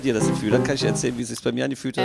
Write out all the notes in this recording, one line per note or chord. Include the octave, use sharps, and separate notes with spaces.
C3 E3 G3 C4
B2 G3 C4
C3 D#3 G#3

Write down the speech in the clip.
dir, das Gefühl? Dann kann ich erzählen, wie es sich bei mir angefühlt hat.